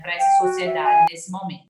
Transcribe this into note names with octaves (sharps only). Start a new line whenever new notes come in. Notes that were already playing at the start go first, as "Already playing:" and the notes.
G5
F#4
E5
G#5